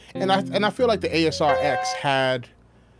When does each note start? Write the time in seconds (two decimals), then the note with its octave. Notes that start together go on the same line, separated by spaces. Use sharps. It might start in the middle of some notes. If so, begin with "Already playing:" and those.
0.15 C3 F3 C4
0.79 F2
1.29 C#5
1.49 C5 F#5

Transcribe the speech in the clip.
and I and I feel like the ASR X had